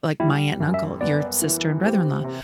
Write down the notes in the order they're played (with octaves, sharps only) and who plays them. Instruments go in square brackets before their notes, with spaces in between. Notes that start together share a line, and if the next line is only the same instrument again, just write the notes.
[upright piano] G3 [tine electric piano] E4
[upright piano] F#2
[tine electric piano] E5
[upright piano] B3 [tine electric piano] D5
[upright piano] E3
[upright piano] C4 [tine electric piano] G4
[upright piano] C3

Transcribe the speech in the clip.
Like my aunt and uncle, your sister and brother in law.